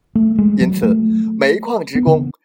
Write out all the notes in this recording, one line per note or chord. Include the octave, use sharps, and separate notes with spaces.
A3
G#3
F#3
A3
B3
D3